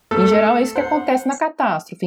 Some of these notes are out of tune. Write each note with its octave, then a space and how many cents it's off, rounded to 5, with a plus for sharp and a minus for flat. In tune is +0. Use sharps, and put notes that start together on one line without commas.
A3 +0 A4 +0 E6 +40
C5 +0 F#5 -20